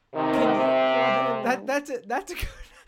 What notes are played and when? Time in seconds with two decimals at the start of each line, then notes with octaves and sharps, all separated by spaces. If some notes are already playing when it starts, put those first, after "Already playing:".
0.14 C3 D#3
0.55 C3